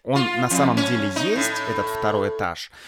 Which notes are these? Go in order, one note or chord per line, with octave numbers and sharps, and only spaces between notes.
F4
F2
C#4
D#4
A2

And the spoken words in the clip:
Он на самом деле есть, этот второй этаж,